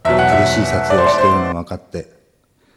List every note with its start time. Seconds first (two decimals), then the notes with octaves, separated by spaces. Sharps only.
0.05 E2 B2 F#3 E5
0.19 F#5
0.32 E5
0.90 D5
0.98 C5
1.06 D5
1.18 C5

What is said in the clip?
苦しい撮影をしているの分かって